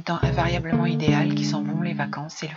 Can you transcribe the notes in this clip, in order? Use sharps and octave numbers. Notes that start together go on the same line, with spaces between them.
B1 C#3
D3 A#3
D3 G#3 D4